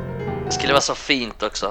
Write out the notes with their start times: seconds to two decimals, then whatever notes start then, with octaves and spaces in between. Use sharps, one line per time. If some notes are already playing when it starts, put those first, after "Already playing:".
Already playing: F1 F#3 C5
0.08 A#4
0.19 G#4
0.27 D#2 G4
0.47 F#4
0.65 D#3 E4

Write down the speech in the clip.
Det skulle vara så fint också.